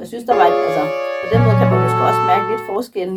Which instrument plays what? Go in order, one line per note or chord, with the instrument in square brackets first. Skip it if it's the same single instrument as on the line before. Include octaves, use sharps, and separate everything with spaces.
[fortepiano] F4 G#4 [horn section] C#5 D5
[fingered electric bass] A#2 F#3 [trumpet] C#4
[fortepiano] F#4 [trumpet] A4